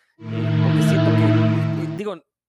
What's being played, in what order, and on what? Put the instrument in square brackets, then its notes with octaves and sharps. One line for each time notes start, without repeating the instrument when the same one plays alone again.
[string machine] A2 D#3 E4